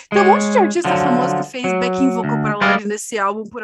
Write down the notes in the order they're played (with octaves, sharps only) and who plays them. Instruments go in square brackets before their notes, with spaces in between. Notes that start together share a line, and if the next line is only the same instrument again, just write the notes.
[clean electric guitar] G#3 C#5
D3 F3 F#3
F#3
D2
G3 B4 D5 D#5 F5